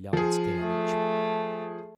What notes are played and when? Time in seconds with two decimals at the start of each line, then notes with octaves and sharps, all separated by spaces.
0.13 F3 G#4
0.61 A3